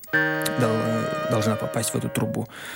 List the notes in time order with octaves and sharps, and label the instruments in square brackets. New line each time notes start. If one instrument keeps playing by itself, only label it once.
[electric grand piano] D#3 [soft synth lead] C#5 [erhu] D#5 [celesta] G6 A6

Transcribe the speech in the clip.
э, должна попасть в эту трубу.